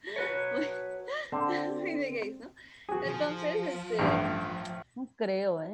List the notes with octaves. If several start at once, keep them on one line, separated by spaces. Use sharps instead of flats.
F#4 B4 C#5
D3 C4
F#4 G#4
F3
A1 G2